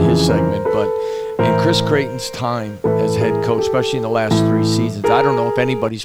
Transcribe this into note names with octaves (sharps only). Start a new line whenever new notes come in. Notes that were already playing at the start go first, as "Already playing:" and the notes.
Already playing: F2 C#3 E3 G#4
A#4 C5
A4 B4
A2 E3 A#4 C5
A2 E3 A4 B4
G#4 A#4
G4 A4
A2 E3
G#4 A#4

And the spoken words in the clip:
his segment, but in Chris Creighton's time as head coach, especially in the last three seasons, I don't know if anybody's